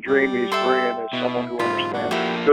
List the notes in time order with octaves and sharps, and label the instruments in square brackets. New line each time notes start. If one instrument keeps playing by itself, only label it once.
[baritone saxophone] G3
[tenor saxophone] A4 [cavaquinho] E5 G5 C6
[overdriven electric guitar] B2 [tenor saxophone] E4
[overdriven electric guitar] B1 G#2 [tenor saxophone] C3 [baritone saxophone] F4 [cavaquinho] B5
[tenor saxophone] D4 [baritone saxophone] F#4
[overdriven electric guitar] F3 A#3 [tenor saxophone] A3 [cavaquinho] E4 G4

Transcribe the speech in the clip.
Dream. He's brilliant as someone who understands the